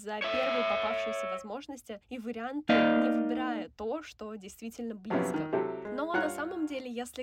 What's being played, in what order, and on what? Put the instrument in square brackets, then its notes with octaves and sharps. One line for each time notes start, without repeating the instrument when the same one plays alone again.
[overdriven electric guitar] C#5 E5
[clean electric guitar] A#3 D#4 D5 D#5 F5
[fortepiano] A#1 F#2 C3 B3 C#4 E4
D#3
C3 F#3 E4 G4 A4
G#3
G2 F4 C#5 F#5 A#5 F#6